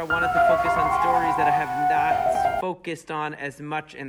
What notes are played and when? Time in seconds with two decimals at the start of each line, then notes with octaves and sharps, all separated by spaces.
0.10 F6
0.22 F#5 E6
0.33 F5 F6
0.45 E5
0.51 C#6
0.57 F5
0.65 C6
0.76 F#5 C#6
0.86 G5 C6
1.00 G#5
1.07 G5
1.10 F#5 B5
1.21 G5 B5
1.38 F#5 A5
1.96 G5
2.11 F5
2.26 E5
2.35 G5
2.45 F5